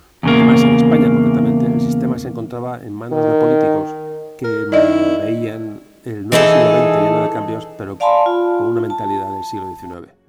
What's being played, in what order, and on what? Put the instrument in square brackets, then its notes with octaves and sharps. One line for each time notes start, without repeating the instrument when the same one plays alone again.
[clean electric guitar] E2 C#3 A#3
[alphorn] D#3
[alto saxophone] A#4
[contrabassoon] D#3 [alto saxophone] E4 [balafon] D5 D#5
[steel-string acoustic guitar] E3 D#4 G#4 A4
[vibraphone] D5 F5 G#5 A5 B5 C6
F4
A5